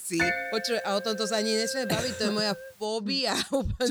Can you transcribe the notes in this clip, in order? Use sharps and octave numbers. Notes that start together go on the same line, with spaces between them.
C5 F5 F#6 A6 C#7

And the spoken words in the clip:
si. Počuj, a o tomto sa ani nesmie baviť, to je moja fóbia úplne.